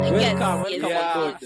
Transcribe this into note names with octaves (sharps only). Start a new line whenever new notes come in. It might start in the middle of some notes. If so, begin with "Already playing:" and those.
Already playing: F#2 C#3 F#3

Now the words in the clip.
Welcome, welcome yes, on board.